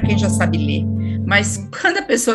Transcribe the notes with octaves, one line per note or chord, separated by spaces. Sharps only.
G2 C#3 A3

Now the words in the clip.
quem já sabe ler. Mas quando a pessoa